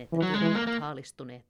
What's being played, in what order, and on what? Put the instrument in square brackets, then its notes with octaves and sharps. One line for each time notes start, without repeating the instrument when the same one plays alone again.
[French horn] E3
[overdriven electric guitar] F#3
G#3
[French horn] E3
[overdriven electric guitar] A#3
A#3